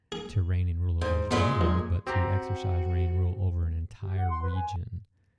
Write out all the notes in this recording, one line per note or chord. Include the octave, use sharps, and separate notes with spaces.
G#4
G#2
A#2 G#3 B3 G#4 B5
A#1
C4 F#4 G4 A#5
G4
F#5
C6
B4
G#5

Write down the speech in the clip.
to reign and rule over his brothers, but to exercise reign and rule over an entire region